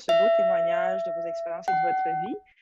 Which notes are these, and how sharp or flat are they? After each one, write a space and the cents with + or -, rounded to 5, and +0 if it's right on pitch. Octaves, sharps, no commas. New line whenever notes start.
E5 +20
F#5 +35